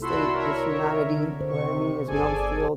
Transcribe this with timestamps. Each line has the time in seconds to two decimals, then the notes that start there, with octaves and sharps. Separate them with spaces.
0.01 E4 F#4 A4 B5 C6 E6
0.33 A#4 C#5 E5
1.03 D3
1.49 C3 C#6
2.08 G1 G#4 A4 D5 G#5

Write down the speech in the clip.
state with humanity. What I mean is, we don't feel